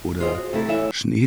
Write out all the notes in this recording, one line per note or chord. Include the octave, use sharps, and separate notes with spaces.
F4 G#4 C5 D#5
F#4
C3 A3 E4 A4
E3 C#5 E5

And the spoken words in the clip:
oder Schnee